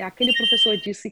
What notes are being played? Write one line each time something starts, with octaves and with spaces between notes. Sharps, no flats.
G7
F7
A#6
G7